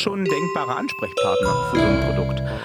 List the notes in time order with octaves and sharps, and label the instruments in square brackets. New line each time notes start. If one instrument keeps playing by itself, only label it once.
[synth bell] G4 C6
E7
B4 C#5 E6
[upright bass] D#2 B2 [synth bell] B5 F6
[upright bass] C2 C#3 [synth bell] E4 D5 E5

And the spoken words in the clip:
schon ein denkbarer Ansprechpartner für so ein Produkt.